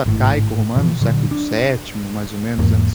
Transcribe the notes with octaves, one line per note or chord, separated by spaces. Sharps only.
G#1 A2
B2 E3 F3
A#2 D3 F#3
D4
E2 G#2 A#3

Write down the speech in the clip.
arcaico romano, século VII, mais ou menos antes